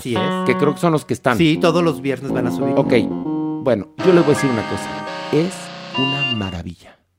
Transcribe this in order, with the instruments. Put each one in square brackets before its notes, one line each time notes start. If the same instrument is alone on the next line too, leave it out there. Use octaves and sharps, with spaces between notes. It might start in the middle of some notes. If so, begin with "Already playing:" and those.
[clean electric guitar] F#3
[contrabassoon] F2
A1
F2
C#3
F#1
F2
D#3
[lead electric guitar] G#2 D3 [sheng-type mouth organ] D#4 G4 G6 [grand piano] E4 C5
[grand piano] D6 G#6 C7
[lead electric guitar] F3 C#5
[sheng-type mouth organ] D4 [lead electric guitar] F4 [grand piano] B5 [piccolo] F7